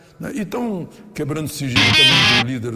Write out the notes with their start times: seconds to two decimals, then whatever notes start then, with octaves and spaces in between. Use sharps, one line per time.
1.76 G#2 A#3
1.94 D#4
2.11 E3 G3
2.23 G#3 G4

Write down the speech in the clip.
Né? E estão quebrando sigilo também do líder